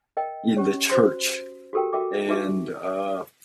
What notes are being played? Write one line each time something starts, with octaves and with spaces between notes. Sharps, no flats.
A#4 D#5 G5
C#4 G4 C#5
F#4 C5 C6
F#4 G4 A4 A#4 G5
F#4 A#4 E5 G5 D6
D#4 F#4 G4 B4 E5 D6